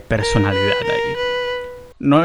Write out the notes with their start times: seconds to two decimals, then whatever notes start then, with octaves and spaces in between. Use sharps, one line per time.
0.19 A#4
0.52 B4
0.84 A#4
1.16 B4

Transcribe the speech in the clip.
personalidad ahí. No